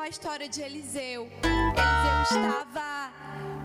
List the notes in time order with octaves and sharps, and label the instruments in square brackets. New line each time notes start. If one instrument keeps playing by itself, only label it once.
[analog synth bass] G1 [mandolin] E4 A5
[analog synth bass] D2 [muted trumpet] A#4 [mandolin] E5 F#5
[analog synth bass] A3 [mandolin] B3 G#4